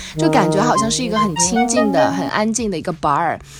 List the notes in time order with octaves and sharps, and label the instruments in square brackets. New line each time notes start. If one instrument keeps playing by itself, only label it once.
[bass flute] D#3
[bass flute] C#3 [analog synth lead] C6
[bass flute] D#3
F3
[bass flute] D#3 [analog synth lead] C6
[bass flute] F3 [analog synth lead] A#5
[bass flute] F#3
[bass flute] A#3 [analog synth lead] F#5
[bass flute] C#4 [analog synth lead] D#5
[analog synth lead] D#5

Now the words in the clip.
就感觉好像是一个很清静的、很安静的一个 bar。